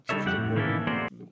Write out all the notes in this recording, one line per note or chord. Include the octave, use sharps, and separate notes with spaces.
G3 D#4 A4 C#5 E5
F2 G4 F#5
A2
D#3 E3 A#3 C#4 E4 A4
A#3 C4 F#4 G#4 C5 D5